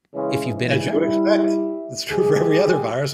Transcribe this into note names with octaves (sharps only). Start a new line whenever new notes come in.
C#3 E3 G#3 C#4
G#2 E3
G3 E4
G#2 G4 G#4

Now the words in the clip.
If you've been as infected. you would expect it's true for every other virus.